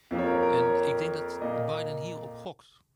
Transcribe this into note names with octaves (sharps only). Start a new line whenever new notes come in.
F2 F3 A#3
C#5
A#4
A#4
C#5
A#2 A#3 D#5